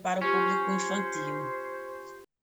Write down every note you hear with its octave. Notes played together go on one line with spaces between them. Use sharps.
C#4 F4 G4 C5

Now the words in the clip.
para o público infantil.